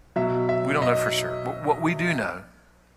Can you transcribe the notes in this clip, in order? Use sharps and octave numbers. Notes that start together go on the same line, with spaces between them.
B2 F#3 E5
E5
D#5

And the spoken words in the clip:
We don't know for sure. But what we do know